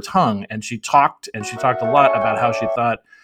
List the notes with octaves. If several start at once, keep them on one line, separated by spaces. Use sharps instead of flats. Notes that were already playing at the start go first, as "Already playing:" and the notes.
F#4
A#4 E5 F#5
A3 A4 F#5
C#4 A4 G#5 C#6
G5
C#5 D5 E5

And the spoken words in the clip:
tongue, and she talked and she talked a lot about how she thought